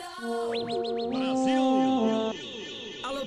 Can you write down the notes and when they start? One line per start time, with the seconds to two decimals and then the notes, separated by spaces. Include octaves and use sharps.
0.21 A#3
0.66 A#3
1.10 C4
1.99 A3